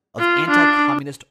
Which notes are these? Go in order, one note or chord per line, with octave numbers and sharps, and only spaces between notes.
F4
D4